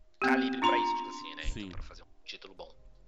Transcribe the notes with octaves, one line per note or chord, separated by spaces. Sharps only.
B3 C4 G4
D4 F4 A#5 C6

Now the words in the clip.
calibre para isso, digo assim, né? Então, Sim. Então, pra fazer um título bom.